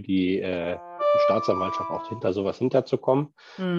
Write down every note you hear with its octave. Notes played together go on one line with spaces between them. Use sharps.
F3
D5 D6
E4